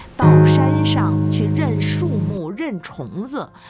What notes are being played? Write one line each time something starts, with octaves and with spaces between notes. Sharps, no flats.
G#2 D#3 F#3